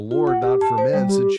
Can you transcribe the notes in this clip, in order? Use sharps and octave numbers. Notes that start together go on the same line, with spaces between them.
F4
F#5
G4
A5
C5
G3
G4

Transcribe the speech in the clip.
Lord, not for men, since